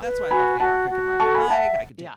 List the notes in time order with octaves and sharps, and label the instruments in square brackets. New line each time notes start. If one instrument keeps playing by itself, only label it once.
[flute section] B4
[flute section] F#4 [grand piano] G#5 B5
[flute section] F#4 [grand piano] F#5 A5
[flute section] F#4
[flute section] A4 [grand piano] A5 C#6
[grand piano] G#5 B5
[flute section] E5 [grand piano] F#5 A5